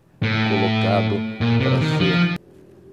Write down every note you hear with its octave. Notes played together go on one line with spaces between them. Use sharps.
A2
A#2
C3
D#3
F3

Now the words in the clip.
colocado para ser